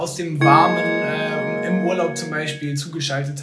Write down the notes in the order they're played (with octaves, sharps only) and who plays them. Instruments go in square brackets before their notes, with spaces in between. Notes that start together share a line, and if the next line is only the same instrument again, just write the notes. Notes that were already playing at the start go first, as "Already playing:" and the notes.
[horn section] F#3 A#3 [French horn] G#3 [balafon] E4 [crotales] G#6 C#7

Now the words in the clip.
aus dem Warmen äh, im Urlaub zum Beispiel zugeschaltet